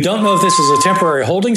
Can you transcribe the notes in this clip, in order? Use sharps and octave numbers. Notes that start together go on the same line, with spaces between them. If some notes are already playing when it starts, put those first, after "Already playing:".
C6